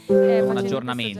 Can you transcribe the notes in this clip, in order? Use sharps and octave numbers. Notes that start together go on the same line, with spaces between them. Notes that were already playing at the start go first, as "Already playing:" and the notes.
G3 C5